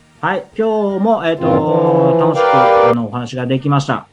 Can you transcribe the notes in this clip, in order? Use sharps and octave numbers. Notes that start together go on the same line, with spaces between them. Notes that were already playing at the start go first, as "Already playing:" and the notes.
G2 A#2 C#3 E3 C4 F4
E3 F3
G4 A#4 B4 D5 F5 G5